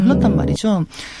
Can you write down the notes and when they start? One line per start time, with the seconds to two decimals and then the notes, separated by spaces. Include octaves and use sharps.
0.10 D#2 C#3 G#3 B3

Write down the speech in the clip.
흘렀단 말이죠.